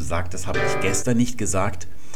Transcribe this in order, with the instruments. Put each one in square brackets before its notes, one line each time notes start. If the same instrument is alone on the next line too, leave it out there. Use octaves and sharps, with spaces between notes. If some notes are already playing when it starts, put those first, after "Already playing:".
[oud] B2 D3 G4 [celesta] A4 G6 A6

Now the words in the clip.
sagt, das habe ich gestern nicht gesagt,